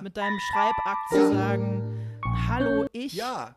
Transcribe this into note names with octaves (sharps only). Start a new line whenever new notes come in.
B5 A6 A#6
A5 B5 D6
D4 G4 A#4 A#5
A2
A#1 C#6
C#4 C#5 G6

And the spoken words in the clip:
Mit deinem Schreibakt Ja. zu sagen, hallo, ich, Ja.